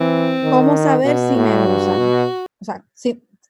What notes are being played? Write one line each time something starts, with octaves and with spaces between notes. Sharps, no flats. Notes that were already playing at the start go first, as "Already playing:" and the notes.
Already playing: E3 C4
D#3
B2 F#4
A2
G2
B2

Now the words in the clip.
¿cómo saber si me usan? O sea, si